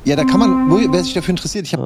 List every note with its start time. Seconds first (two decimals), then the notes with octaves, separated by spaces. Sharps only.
0.17 C4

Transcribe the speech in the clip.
Ja, da kann man, wer sich dafür interessiert, ich habe Ja.